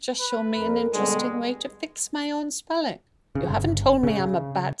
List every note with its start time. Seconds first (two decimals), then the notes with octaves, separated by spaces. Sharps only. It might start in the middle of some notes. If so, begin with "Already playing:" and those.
0.19 B4
0.57 F2 A#4
0.94 B2 D3 G3 G#3
3.35 C#3
3.49 G1
4.03 C#3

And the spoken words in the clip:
just shown me an interesting way to fix my own spelling. You haven't told me I'm a bad